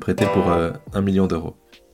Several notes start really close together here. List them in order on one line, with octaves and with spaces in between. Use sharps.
G3 E3 G2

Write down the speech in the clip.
prêté pour 1 euh, million d'euros.